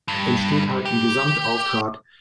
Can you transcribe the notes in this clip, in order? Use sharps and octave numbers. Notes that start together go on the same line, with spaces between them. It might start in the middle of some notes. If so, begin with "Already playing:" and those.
G2
G4